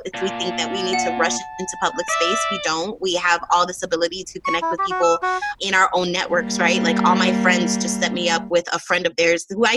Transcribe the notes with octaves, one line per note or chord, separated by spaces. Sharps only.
A#2 A5
F#5
D5 E5
C#6
E4
G4
F#4
E6
F#4
G#5
G3 A#3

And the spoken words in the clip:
If we think that we need to rush into public space, we don't. We have all this ability to connect with people in our own networks, right? Like all my friends just set me up with a friend of theirs who I